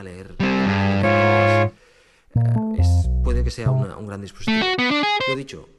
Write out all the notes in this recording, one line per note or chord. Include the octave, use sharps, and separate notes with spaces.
G3 C4
G2 G#4
G#2 F4 C#5
A#2
A3
F2
B1
C3
A3
F#4
B3
D4
G#4
C5